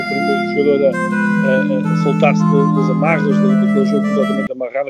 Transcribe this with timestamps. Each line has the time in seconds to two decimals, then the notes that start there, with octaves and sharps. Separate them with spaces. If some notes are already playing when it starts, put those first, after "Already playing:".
Already playing: F3 G#3 B3 F4 F5
0.20 F4
0.48 B3
0.74 F3
0.93 C5
1.02 G#3
1.11 B4
1.30 E3
1.57 D4
1.85 E3 A4
2.12 G#3
2.39 E3 F4
2.57 F4
2.66 D4
2.76 G#4
2.94 E3
3.06 C5
3.12 B4
3.21 G#3
3.30 D5
3.49 C5 E5
3.67 E5
3.77 A4
3.85 E5
4.03 A3 D5
4.22 E5
4.31 D4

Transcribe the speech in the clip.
o primeiro jogador a, a- a soltar-se da- das amarras, da- daquele jogo completamente amarrado,